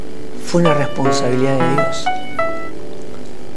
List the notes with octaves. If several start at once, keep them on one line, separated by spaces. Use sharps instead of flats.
D5
C#3
E3
E5
F#5
E5